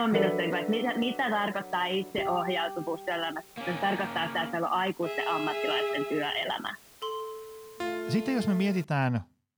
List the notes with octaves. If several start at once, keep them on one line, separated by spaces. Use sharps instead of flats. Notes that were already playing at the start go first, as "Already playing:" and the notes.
F#3 D4 A4 B4 D5 E5
G4
A#3 C#4
G#4 E5
A4 C6
A3 F4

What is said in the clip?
on minusta, niin kuin, että mitä, mitä tarkoittaa itseohjautuvuus työelämässä? Se tarkoittaa sitä, että meillä on aikuisten ammattilaisten työelämä. Sitten jos me mietitään